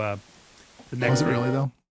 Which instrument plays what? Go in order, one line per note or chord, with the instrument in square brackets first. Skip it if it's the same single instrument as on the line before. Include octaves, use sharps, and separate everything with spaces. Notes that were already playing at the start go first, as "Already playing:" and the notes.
[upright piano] B3 D4 F#4 [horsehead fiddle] C4 A#4 [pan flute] D5